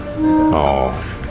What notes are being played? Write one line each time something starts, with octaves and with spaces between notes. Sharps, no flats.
D#4